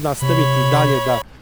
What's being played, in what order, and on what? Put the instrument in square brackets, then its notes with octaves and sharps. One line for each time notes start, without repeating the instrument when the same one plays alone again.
[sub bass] C3 [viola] C#5 B5